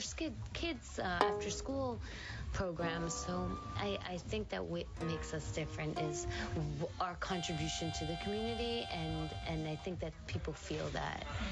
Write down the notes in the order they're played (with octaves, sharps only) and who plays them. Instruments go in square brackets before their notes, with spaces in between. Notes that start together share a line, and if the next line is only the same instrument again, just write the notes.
[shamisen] G#3
[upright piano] A#1 C#3 F3 [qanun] G3 B3 F4 [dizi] D6
[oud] D#2 D#3
F4
[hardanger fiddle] F5 G5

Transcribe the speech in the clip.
skid kids uh, after school programs so I, I think that what makes us different is w- our contribution to the community and and I think that people feel that